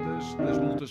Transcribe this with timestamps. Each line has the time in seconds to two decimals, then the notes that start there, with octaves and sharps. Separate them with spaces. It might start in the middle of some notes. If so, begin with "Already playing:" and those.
Already playing: E2 B2 G#4
0.39 C#2 C3 D#3 D4